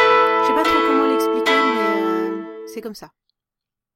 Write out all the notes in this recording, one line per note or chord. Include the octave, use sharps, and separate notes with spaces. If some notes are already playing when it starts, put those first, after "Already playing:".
Already playing: A3 E4 A4 B4
A3 E4 A4
A3 E4 A4